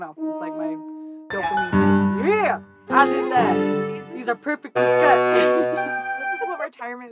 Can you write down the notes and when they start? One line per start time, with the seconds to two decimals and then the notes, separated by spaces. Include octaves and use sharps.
0.18 D#4
1.30 A6
1.43 G#5
1.57 F#6
1.73 G2
2.90 C4 F4 G#4
3.36 D3 G3 A4
4.76 B2
5.76 G5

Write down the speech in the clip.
know. It's like my Yeah. dopamine hits. Like, yeah, I did Yeah. that. See, this These are perfectly cut. this is what retirement